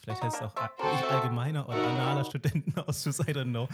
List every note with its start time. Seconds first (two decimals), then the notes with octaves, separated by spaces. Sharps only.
0.10 F#4
0.22 D#4
0.33 A#3 D4
0.56 A3 C4
0.79 A#3 C4 F#4 A4 C5 G5
1.03 A3
1.72 A3 D#4 F#4 A#4 F#5
1.83 G3
1.95 F#3
2.07 G3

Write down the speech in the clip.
Vielleicht heißt es auch allgemeiner oder analer Studentenausschuss, I don't know.